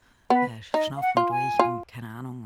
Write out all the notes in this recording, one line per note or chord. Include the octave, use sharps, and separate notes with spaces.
B3 B4
D#4 D#5
F5
F#5
F4
G#5
F4